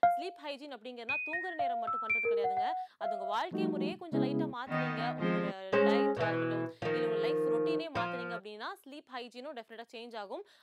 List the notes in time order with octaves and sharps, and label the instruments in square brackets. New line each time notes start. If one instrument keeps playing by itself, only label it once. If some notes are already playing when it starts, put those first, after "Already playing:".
[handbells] F5
[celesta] D#7
A#6
F5
E6
D7
A#4
F#5
F#5
[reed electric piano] E5 F5
F3 G3 A3 D#4 F#4 G4
C#3 G#3 B3 C#4 E4 G#4
[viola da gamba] D#3 B3 D#4
F3 G#3 C4
[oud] G#3 C#4 C5
B2 E3
D#3 F3
F3 F4